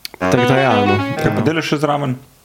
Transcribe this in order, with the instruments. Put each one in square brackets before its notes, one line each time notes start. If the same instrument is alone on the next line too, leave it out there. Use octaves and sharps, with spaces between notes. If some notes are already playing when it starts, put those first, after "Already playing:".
[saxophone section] F#2
B3
F#4
B3
F#4
C#4
D#3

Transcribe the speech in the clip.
tako da ja, no, Kaj pa delaš še zraven?